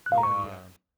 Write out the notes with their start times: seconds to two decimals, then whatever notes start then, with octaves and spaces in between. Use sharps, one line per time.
0.06 F#6
0.12 F5
0.18 A#5
0.23 C#6